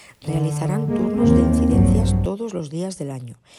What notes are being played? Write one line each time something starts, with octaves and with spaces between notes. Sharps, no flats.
D3
G#3 A#3
D#2 A#3 C4
A#1 G2 F3 F#3